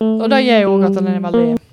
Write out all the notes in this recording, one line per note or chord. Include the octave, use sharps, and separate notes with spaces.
A3
G3
A#3